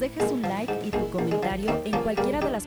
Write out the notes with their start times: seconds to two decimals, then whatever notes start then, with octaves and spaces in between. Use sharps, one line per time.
0.20 A#1 G#3
0.44 F3
0.68 G#2
0.93 A#1 G#3
1.19 A#1
1.32 G#3
1.43 F3
1.68 D#2 C4 D#4
1.93 F3 A#3 C#4
2.17 C#3 G3 A#3
2.42 D#4 G4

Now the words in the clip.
dejes un like y tu comentario en cualquiera de las